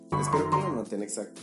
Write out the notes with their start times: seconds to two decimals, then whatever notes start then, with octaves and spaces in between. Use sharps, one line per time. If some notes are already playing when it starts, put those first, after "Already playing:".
0.12 G1 B5 C#6
0.27 C#6
0.32 F#2 D#3 A#5 C6
0.52 G1 A#5 C6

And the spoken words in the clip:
Espero que lo noten exacto.